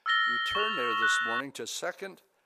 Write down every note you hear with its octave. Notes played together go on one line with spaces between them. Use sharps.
E6 F6 A6 A#6 G7
C#6 F7
F#6